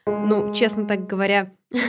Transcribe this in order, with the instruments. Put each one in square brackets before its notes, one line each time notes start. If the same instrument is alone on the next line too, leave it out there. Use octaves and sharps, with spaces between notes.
[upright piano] G#3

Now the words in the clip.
ну, честно так говоря,